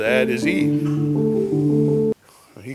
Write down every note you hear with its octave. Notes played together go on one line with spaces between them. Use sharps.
A3
A3
D4
D3
D3
D3
A3
G4
D3
A3
A3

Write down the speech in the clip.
that is Eve. He